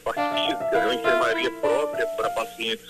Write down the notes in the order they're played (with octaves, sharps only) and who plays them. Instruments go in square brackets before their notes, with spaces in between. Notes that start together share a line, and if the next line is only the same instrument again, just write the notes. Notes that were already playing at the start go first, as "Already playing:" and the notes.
[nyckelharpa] D4 [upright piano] F5
[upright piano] E5
F5
E5
[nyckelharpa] E4 [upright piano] F5
[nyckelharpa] F4 [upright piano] E5
[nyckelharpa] E4
[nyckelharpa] D4 [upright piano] D5
[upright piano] E5
F5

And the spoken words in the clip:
parte física, é uma enfermaria própria para pacientes